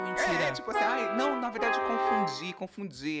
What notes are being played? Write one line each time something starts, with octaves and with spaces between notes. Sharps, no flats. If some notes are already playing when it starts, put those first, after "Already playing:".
Already playing: B3 D#4 F#4
B3 E4 G4 G#4
G4
C4 D#4 G4 G#4
G#4